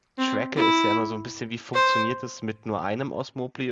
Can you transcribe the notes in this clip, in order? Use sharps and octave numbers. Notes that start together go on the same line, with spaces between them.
C4
E4
C5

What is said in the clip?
tracke, ist ja immer so ein bisschen, wie funktioniert es mit nur einem aus Mobley